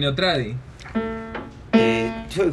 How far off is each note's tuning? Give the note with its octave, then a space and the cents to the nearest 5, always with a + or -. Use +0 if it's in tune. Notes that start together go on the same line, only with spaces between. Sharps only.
A3 +30
A3 +40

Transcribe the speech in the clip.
Neotradi. Eh, soy